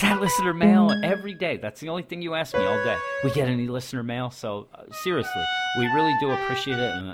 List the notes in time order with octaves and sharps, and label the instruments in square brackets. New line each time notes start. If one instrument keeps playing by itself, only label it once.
[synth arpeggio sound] B4
B5
G#3
G#6
[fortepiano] B4 [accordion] C#5
[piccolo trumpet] D#5
F#5
A5
G4
F#5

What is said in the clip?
that listener mail every day? That's the only thing you ask me all day. We get any listener mail? So uh, seriously, we really do appreciate it, and,